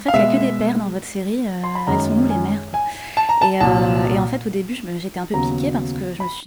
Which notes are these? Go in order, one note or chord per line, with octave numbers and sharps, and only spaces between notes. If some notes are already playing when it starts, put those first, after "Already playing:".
F5
B2 G#3 B3 E5
C6
B5
F#2 D#3 G#3 A#5
G#5
G#5
A5
A#5
A5
C2 A#2 F#3 A5
D#2 C#3 F#3 B3 A#5
B5